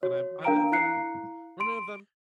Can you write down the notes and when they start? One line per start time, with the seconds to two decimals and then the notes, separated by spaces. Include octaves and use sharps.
0.03 F#4 C#5
0.44 D4 A#4 F5 G5 A#5 D7
0.72 E4 F5 A#5 F#6 C7 C#7
1.60 C6 D7